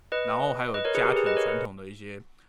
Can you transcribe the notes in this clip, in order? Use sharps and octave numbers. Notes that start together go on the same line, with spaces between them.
B4 D#5
B4 D#5
A#4 C#5
G#4 B4
G4 A#4
G#4 B4
B4 D#5
A#4 C#5
G#4 B4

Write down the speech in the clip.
然后还有家庭传统的一些